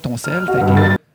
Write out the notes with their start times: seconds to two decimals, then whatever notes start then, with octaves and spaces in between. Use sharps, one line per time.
0.24 F6
0.48 F#4
0.61 G2
0.77 A6